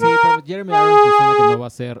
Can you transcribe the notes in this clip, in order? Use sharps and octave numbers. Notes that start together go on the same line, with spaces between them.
A#4
G#4